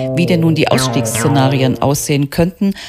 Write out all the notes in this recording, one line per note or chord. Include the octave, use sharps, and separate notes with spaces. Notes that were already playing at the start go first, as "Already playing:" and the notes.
Already playing: C3
A#2
A2
A#2
C3
A#2
A2
A2
A#2